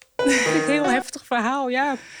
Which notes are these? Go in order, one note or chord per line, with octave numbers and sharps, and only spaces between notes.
B4
D#3
F#4